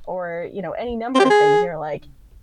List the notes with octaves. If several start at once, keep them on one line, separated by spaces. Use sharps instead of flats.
C4
G4
C4
G#4